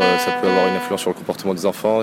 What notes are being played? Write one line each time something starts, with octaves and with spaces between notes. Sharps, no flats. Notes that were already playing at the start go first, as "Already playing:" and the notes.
Already playing: B3
B3